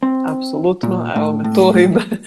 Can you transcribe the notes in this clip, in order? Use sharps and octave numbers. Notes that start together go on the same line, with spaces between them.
C4
A#2
A2
A2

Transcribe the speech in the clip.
apsolutno, evo me tu i pa